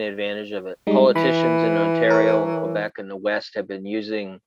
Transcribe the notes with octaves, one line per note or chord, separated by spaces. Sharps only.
G3 G#3 D#4
E3 B5
A#4 C#5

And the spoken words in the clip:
advantage of it politicians in ontario and quebec and the west have been using